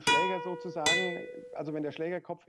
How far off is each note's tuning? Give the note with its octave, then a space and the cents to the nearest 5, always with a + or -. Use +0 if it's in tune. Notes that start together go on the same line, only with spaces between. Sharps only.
B4 -35
B4 +10